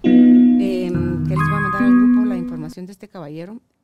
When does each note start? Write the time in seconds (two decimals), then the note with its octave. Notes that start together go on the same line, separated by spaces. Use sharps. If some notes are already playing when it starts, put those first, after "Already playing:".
0.04 F#3 B3 D#4 F4
0.94 F2 B2 D#3
1.36 C6 C#6 D#6 G#6
1.80 B3